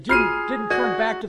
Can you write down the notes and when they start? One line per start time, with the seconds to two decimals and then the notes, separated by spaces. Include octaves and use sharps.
0.09 F4 F#4 G#4 F6 C7 D#7
0.70 F#4 A#4 D5